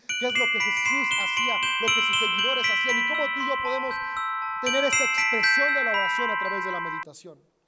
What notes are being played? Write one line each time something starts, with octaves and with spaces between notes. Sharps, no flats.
F#6 D7 F#7
F#7
D6 C7 E7
B5 B6 D7
D7
C6 C7 E7
F#6 E7 G7
C6 D7 F#7
G6 E7 G7
E6 D7 F#7
C6 E7 G7
G6 D7 F#7
E6 B6 D7
B5 B6 D7
E6
C6
A5
G6
E6
A5
G6 D7 F#7
E6 C7 E7
A5 B6 D7
G6 B6
E6
B5
C6
G6
C6